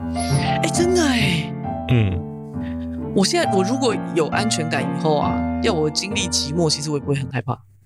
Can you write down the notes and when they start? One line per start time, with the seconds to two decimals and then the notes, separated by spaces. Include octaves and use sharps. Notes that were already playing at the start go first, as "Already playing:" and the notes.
Already playing: E2
0.15 D5 F5
0.30 C#3 F3 A3 D4
0.45 E5 G5
0.74 E2 D5 F5
1.20 C#3 F3 A3 D4
1.64 E2 E5 G5
2.09 D3 A3
2.53 E2
2.98 D3 A3
3.43 A#2 E5 G5
3.87 F3 A#3 C#4
4.32 A#2 D5 F5
4.77 F3 A#3 C#4
5.21 E2 F5 A5
5.66 E3 A#3 D4
6.11 E2 A#4 D5
6.55 E3 A#3 D4
7.01 F2